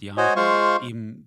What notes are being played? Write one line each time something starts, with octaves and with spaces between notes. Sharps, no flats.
F#4 C5 C#5 D#5 G#5
G#3 F4 C5 F5 C6 C#6